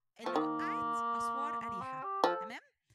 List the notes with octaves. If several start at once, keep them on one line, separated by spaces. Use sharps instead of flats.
F3 A3
D#3 A#3
A#3
C4
G4
F3 A4